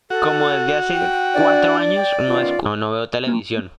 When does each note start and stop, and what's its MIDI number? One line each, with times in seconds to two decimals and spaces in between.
0.10 1.78 66
0.10 0.64 69
0.94 1.64 79
1.34 1.93 62
1.34 2.58 74
1.96 2.16 79
2.28 2.53 51
2.28 2.53 59
2.28 2.53 61
2.28 2.58 65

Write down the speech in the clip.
como desde hace cuatro años no, es, no, no veo televisión.